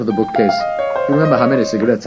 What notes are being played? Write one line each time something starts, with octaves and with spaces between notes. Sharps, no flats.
G5
G5
F5
F5
D#5
C#5
C5
C5
D#5
C#5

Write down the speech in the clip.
of the bookcase. You remember how many cigarettes